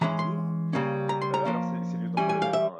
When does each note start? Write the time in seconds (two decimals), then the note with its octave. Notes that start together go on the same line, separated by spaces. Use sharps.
0.01 E3 G#3 C#4 A#5
0.19 C6
0.73 C#3 G3 A#3 C#4
1.09 A#5
1.22 C6
1.34 A#5
1.45 F3 A#3 C#4
2.17 E3 G3 C#4 G#5
2.29 G#5
2.42 F5
2.53 E5